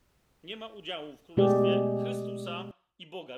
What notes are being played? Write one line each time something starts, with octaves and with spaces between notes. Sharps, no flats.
B2 G#3 A3 G4 G#4 D5